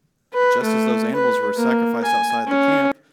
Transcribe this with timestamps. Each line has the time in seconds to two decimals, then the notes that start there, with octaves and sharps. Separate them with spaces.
0.34 B4
0.63 A3
1.14 B4
1.57 A#3
2.04 G#5
2.47 C#4